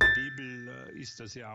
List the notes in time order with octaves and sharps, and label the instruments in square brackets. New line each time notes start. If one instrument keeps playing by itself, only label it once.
[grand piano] A6